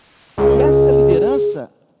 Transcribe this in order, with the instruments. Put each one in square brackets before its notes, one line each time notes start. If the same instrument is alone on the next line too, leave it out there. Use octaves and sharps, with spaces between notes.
[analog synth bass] C#2 [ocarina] G#4